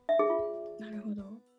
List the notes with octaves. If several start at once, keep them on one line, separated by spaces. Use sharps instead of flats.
E5
G#4
F4